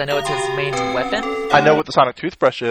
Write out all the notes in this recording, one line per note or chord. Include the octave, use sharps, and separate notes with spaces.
D3 F5 F7
F#4 G4 G5 C6
C4 B4 G5
C#4
A4
A3 D#4 G4 C#5 F5 F#5